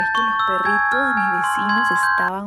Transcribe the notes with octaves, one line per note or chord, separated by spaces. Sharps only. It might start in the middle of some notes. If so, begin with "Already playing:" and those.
Already playing: A5 G6 A6
C#6
E6
G#5 G#6
F6
G#5
C6
C6 G#6
G#6
C6
G6